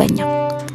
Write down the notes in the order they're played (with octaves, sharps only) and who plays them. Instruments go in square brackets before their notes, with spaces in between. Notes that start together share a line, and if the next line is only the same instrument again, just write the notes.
[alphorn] D4